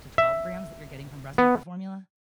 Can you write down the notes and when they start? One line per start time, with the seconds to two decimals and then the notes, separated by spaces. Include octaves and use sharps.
0.18 E5
1.38 B3